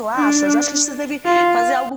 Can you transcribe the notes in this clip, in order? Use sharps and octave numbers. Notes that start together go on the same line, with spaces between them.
D4
F4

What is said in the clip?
eu acho? Eu acho que a gente deve fazer algo